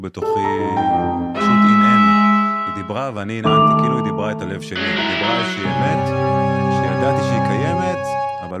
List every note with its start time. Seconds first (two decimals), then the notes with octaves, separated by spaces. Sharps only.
0.22 A4
0.44 A#5
0.59 G#2
0.77 G5
0.91 F2
1.35 G#3 E5
3.44 D#3 A3 A4 D6 F7
4.77 F#3 G#3
4.97 E4 A#4
5.24 F#3
5.65 G2 C3 G3 C#5 G#5